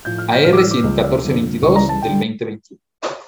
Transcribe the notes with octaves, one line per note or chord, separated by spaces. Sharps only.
A2 F3 G6
F6
G6
A2 E3 G3 F6
D6
E6
D6
C#2 C#3 F3
F2 D3 F3
C#2 C#3 E3 G3 C#6
A#5
A5
D3 G3 G5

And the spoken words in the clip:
AR 1422 del 2021.